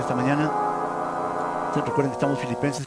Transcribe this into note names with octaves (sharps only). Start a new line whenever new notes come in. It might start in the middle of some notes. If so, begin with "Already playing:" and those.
Already playing: F2 D3 G#3 B3
G#4
B2 F#3 A#3 A#4
B4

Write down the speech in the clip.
esta mañana. Recuerden que estamos Filipenses